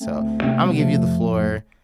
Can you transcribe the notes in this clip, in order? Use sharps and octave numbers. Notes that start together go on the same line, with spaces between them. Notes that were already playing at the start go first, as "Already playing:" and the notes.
Already playing: A3 C4
D2
C3 A3 C4
G3 B3
C3
F3 A3
F2
F2